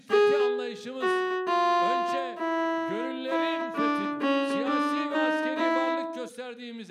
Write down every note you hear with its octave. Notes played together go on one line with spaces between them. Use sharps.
G#4
F#4
F4
E4
E4
D4
C#4
D4
D#4
E4